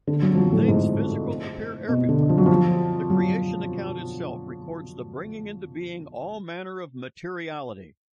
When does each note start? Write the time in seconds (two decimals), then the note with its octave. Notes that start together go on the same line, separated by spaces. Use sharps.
0.07 D3
0.22 F#3
0.33 F3
0.37 F#3
0.53 A2
0.68 G#2
1.89 B2
2.09 D3
2.29 F3
2.38 F#3
2.46 F3
3.10 F#3